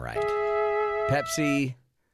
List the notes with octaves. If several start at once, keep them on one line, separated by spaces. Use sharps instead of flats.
G#4 E5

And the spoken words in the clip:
right. Pepsi